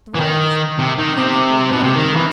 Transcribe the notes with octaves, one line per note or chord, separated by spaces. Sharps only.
E3
D#3
C3
D#3
C3
B2
C3
D#3
E3